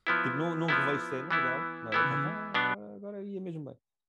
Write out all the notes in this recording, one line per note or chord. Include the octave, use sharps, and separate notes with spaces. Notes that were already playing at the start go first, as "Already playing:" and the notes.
F3 B3 E4
F3 B3 E4
E3 B3 E4
E3 B3 E4
B2 B3 D4